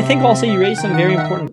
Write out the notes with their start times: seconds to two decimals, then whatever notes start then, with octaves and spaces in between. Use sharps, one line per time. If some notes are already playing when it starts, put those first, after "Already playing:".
Already playing: C3 C4 E5
0.48 E5
0.63 F#5
0.78 D#3 D#4 G5
0.94 F#5
1.09 E5
1.18 F#5
1.25 E5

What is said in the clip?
think also you raised some very important